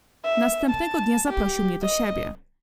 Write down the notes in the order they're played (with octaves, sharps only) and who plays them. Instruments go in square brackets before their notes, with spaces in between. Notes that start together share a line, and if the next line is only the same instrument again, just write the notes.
[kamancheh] E5
A5
G4
D#5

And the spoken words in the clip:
Następnego dnia zaprosił mnie do siebie.